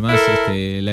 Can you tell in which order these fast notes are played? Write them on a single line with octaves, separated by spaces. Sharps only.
E4 A4 A#4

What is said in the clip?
más este, la